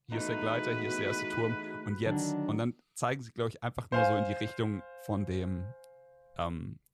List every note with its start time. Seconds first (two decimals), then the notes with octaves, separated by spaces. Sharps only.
0.12 E3 A3 B3 D#4 F#4 G#4 B4
2.06 D3 D#3 F#3 D4
3.92 C5 F5 G#5